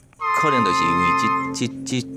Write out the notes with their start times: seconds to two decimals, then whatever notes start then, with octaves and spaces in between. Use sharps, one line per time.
0.22 A4 C6 D#6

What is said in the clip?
可能都是因为这这这